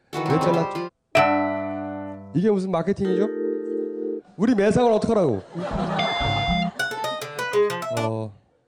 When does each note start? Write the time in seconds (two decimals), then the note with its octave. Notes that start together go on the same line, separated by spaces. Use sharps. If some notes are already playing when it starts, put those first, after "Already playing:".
0.13 D#3 E3 F#4 A4
0.26 F#3 C4
0.41 C#3 G3 B3
0.54 G4 C5
0.75 F3 F4
1.15 G2 E3 D4 E5 F#5 D7
3.05 A3 D#4 F4 G4 A4 A#4
5.71 E3 G3
5.99 F5
6.20 G#1 C#3
6.48 F3 G#3
6.79 F#5
6.91 A4
7.04 D#5
7.22 D3
7.39 B4
7.53 G#3
7.70 F3
7.82 E5
7.97 D4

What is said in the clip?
왜 잘랐죠? 이게 무슨 마케팅이죠? 우리 매상을 어떡하라고? 어,